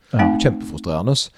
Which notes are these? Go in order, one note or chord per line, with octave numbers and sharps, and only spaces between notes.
A3 C4 D#4 F5 G#5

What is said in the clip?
Ja. Det er kjempefrustrerende.